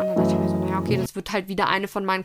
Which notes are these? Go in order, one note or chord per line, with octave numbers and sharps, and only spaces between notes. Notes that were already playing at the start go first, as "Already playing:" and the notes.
Already playing: D#5
F#2 E3 A3
C3 F#3 A3